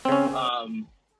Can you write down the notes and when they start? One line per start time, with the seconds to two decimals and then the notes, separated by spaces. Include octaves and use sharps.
0.05 C4
0.09 C#3
0.12 C#4